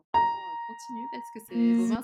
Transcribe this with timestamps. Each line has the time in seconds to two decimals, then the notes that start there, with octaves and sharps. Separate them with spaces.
0.14 A#5
1.51 A#3